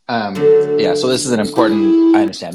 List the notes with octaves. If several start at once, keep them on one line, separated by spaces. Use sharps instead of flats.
D3 F#3 A3
E4 G4 G#4